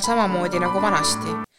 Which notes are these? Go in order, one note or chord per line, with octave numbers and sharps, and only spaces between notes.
D2 B5
D3 G3
B2 D6
B5
G3 D4 B5
D6
A2
A3